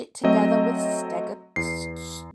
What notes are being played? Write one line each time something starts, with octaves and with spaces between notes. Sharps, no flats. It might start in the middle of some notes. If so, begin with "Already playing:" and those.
F#3 A3 C4 D#5
E2 C7